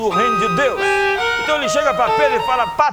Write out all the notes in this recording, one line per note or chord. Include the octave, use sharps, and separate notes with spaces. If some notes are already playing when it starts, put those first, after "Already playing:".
G4 D#6
G4 G#5
A#4 F#5
D#5
A4
A#5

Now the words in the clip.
do reino de Deus. Então ele chega para Pedro e fala: Para